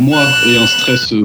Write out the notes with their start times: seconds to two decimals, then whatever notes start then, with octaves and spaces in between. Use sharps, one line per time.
0.12 F#6 E7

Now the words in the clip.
moi est un stress